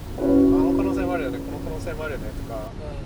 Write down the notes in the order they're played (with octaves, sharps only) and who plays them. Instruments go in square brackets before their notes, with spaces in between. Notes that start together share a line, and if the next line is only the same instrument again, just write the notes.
[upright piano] C#4 E4 F#4 B4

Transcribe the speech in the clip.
あの可能性もあるよねこの可能性もあるよねとか、